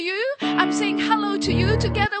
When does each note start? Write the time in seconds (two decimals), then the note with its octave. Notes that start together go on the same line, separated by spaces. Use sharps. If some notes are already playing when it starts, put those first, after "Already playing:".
0.42 A3 D4 F#5
1.45 D#2 A#2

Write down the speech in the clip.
you, I'm saying hello to you together